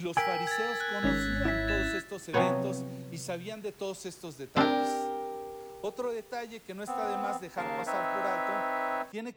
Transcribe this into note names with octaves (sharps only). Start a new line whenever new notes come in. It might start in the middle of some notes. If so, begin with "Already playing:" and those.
A#4 G5 G#5 E6 B6
G#6 A6
F#6
G#1 G#2 C#4 G#6 B6
E4 E5
G#6 A6 E7
C3 F3 F#3 B3 C#5 G#5
C4 D4 G4 A#4
B3 C4
D#2 C#3 A#4 F5 A5
C4 D#4 B4 C#5 E5